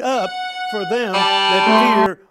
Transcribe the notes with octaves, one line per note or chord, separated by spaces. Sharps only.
F#5
G3 A5
A3 C6